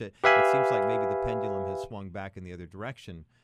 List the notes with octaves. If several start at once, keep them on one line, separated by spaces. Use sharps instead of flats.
G4 B4 E5 F5 G#5 B5